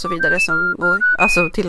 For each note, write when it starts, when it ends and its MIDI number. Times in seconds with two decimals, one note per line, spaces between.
0.05 0.15 86
0.20 0.34 91
0.37 0.45 100
0.50 0.72 89
0.82 0.97 89
1.01 1.14 90
1.19 1.44 99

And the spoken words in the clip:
så vidare, som, och, alltså till